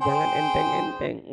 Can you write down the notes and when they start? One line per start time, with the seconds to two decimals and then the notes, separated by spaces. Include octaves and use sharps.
0.01 G#4 C5 G5